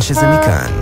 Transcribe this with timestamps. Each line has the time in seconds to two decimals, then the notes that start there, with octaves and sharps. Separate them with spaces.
0.16 D#4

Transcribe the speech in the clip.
שזה מכאן.